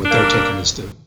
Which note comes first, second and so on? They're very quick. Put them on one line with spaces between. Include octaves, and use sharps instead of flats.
D4 A#3 G3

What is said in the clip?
what they're taking is the